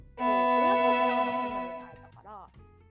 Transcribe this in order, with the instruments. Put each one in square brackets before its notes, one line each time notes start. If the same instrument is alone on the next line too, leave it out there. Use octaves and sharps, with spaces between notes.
[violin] B3 E5